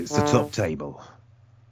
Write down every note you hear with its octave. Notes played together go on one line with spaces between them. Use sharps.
D3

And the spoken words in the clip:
It's the top table.